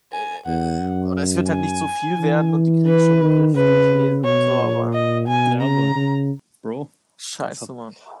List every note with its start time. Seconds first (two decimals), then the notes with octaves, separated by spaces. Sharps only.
0.12 G#5
0.46 E2 F#5
0.80 F#2
1.50 G#5
2.18 E3
2.87 B4
3.22 D#3
3.55 C#3 B4
4.24 B2 C#5
4.59 A#2
4.93 D#5
5.27 B2 G#5
5.61 C#3 A#5
5.96 C#3